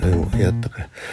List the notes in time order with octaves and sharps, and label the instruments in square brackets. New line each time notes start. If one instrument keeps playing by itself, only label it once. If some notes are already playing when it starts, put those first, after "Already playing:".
[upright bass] F2
G#2
G2
A#2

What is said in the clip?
あれもやったか。ら